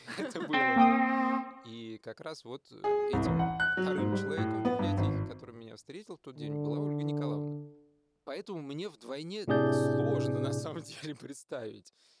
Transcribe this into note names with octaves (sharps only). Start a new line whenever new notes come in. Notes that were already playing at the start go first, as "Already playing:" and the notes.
C4
A#3 G5 D#6
G#4
C2
A1
F#5
F#6
F#3
G#2
G3
A2
B3
G2
G#1
D3
A2 C3 D4 G#4 D5 G6